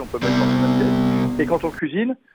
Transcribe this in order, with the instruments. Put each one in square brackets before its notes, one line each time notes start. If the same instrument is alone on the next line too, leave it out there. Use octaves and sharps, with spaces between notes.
[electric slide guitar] C3 G3 C4 [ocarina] B3